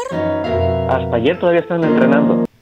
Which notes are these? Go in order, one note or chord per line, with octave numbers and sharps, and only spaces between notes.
F#2 B3 C#4 D#4 C#5
F2 B2 B3 A#4 E5 F5
A4
D#3 F3 A#3 C#4 D4 F4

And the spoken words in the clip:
hasta ayer todavía están entrenando.